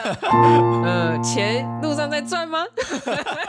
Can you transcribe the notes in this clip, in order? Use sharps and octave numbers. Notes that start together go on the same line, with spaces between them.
A#2 A5 C6